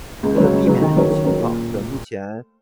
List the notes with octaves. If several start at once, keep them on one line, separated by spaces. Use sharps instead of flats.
C#2
C#3 F#3 C#4
C#2
C#3 F#3 C#4
D#3
F#3 C#4 A#4
D#3
F#3 C#4 A#4
A#2